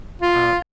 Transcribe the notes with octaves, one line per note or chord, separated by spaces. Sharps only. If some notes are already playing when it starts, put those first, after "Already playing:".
F4